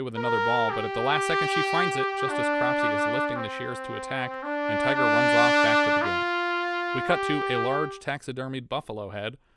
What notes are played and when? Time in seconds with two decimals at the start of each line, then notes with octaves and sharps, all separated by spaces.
0.17 A#4
0.70 G4
2.29 D4
3.36 C4
4.43 D4
4.95 D4
6.02 F4
7.09 G4